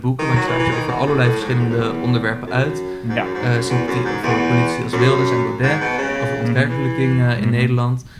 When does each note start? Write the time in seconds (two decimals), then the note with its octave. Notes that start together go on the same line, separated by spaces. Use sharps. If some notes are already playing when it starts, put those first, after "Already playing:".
0.19 D#3
0.36 F#3
0.48 E3
0.59 E3
0.71 D#3
0.88 B2
1.06 A2
1.24 A2
1.41 G#2
1.59 E2
1.69 F#2
1.77 E2
2.47 F#2
3.09 G#2
3.18 F#2
3.35 G#2
3.52 F#2
3.70 E2
3.87 F#2
4.05 G#2
4.23 E2
4.93 F#2
5.63 G#2
5.81 B2
5.98 C#3
6.69 E3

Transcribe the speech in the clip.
boeken. Want je laat je over allerlei verschillende onderwerpen uit. Ja. Sympathie voor politie als Wilders en Baudet. Over de ontkerkelijking in mm-hmm. Nederland.